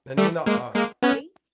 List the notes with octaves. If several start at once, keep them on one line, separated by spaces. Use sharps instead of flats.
G3 A3
G#3 A#3
G#3 A#3
B3 C#4